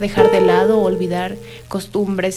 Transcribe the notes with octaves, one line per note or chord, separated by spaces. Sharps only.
A4 A#4